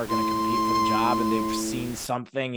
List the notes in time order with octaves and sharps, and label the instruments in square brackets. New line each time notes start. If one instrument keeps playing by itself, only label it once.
[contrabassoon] A2 [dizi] C6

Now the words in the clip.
are going to compete for the job, and they've seen something